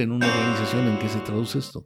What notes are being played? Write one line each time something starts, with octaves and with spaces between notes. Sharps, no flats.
G2 A#3 C4 E4 F#4 C#5 G#5 G6